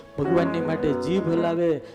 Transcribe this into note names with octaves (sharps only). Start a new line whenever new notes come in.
F#2 E3 C#4 F#4
G#3 C#4
G#3
B3
G#3
B3
F#2 F#3
G#3
B3
G#3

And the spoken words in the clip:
ભગવાનની માટે જીભ હલાવે